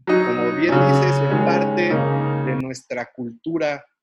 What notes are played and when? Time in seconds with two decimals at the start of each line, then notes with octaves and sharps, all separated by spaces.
0.07 F#3 D#4
0.69 C#3 F#3 C#4
1.30 D#3 G#3 C#4
1.90 C#3 A#3 D#4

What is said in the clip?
como bien dices, en parte de nuestra cultura,